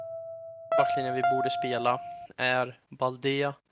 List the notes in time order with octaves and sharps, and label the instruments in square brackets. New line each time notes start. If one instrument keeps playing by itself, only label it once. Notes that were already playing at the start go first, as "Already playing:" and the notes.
Already playing: [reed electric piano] E5
E5
F5
F5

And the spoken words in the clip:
backlinjen vi borde spela är Baldea,